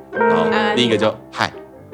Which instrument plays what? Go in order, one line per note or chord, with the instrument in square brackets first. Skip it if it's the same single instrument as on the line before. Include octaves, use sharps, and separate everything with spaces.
[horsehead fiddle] A3 [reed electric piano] A#4 G6